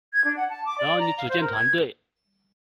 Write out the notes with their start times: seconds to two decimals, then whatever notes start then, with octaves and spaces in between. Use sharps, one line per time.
0.13 G#6
0.24 D4
0.37 F#5
0.49 A5
0.65 D6
0.78 D5
0.99 A#5
1.18 F5
1.29 C5
1.41 A#4
1.53 G#6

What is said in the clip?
然后你组建团队，